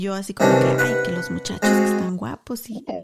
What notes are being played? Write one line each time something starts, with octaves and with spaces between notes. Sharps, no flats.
C3 D#3 E3 G3 C#4 D4
B4 F#5
G#3 C4 F#4 G#4